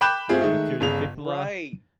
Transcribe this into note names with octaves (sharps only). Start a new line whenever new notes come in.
G5 B5 D6 F#6 G6 E7
A3 C4 F4 G4 G#4
D#3 G#3 A3
G1 C#3 F7